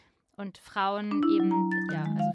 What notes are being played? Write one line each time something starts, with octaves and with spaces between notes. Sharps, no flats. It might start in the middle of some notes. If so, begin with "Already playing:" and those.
D4
E4
F#3
A#5
A6
D#3
G#3
F5